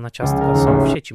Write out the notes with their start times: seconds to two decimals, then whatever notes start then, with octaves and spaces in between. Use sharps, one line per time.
0.22 C#2
0.41 A#4
0.54 D#2
0.67 A1